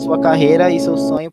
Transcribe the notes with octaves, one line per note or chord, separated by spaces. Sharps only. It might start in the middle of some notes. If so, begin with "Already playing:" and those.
Already playing: C#2 B2 A3 C#4 E4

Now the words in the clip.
sua carreira e seu sonho